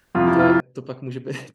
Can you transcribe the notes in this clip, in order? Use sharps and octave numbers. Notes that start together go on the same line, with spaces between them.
F2 C3 F3 F4
E4
F4